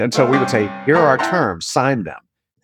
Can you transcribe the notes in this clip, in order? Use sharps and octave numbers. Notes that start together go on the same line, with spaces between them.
A3 F4 C5 E5
G2 C3 C#4 G5 D6
B1 A#3 A#4 F#5 A#5
E4 F#5 G5 A5 A#5 C6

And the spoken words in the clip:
And so we would say, here are our terms, sign them.